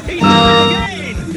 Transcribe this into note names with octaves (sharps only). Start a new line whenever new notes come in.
E2 G2 A#3 A#5 E6